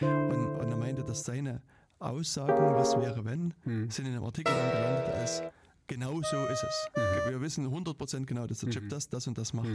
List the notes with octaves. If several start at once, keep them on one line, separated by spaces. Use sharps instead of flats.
D3 E4 C5
C#3 A#3 G4
E2 A#4 E5
D#5
D5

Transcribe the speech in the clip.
und, und er meinte, dass seine Aussagen, was wäre wenn, sind in einem Artikel dann gelandet als genau so ist es. Wir wissen 100% genau, dass der Chip das, das und das macht.